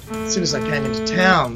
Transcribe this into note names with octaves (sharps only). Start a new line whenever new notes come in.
A3
A3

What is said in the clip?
as soon as I came into town.